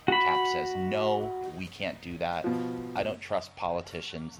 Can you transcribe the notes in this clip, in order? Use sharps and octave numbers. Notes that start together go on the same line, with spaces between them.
F#4 B5
B2 F3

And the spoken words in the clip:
Cap says, no, we can't do that. I don't trust politicians.